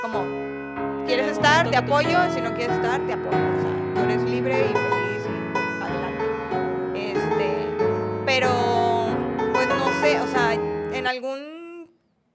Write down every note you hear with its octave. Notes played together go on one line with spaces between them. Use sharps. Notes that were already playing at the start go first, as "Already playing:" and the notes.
Already playing: B4
C#2 C#3 G#3
C#2 C#3 G#3
D#4
E1 E2 B2
E1 E2 C#3 F#3 E4
E1 E2 D#3 F#4
G#1 F#2 D#3 F#4
F#1 E2 B2 F#4
A4
A1 A2 G#3 B3 G#4
B4
B4
F#2 E3 A3
B4
D#2 C#3 G#3
A4
E1 D#2 C#3 F#3 F#4
E2 D#3 A3 G#4
A4
G#1 G#2 F#3 A3 A4
G#1 F#2 D#3 A3 G#4
F#4
F#4
E1 D#2 C#3 G#3 B3
A4
B4
F#2 C#3 E3 C#5
B4
A4
E2 D#3 G#3 G#4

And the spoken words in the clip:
como, ¿quieres estar? Te apoyo, si no quieres estar, te apoyo, o sea, tú eres libre y feliz y adelante. Este, pero, pues no sé, o sea, en algún